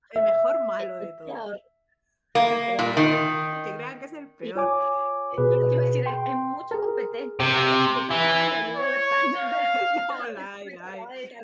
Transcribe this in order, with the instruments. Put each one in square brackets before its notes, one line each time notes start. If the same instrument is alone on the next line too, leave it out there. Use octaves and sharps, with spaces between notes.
[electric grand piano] E5
[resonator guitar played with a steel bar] A#3
A#2
D#3
[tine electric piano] F4 C#5 G#5 D6
B2 G#4 B4
G5 C6
G#4 A#4
[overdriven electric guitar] C3
E3
[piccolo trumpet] C#5
F5